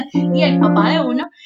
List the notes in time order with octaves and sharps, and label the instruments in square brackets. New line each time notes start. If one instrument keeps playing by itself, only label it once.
[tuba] F3 [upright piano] D4
[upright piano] C4
C#4
D4
D#4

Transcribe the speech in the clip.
y el papá de uno,